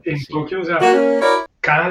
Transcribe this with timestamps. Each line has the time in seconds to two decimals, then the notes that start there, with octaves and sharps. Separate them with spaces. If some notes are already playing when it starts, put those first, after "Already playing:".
0.81 A#3 F#4
0.93 A#3 C#4
1.21 E4 F#4 A#4 C#5 D5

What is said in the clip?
que en Tokio, o sea, cada